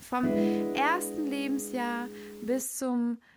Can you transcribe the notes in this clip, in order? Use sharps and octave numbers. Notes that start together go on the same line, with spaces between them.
G#3 B3 D4 E4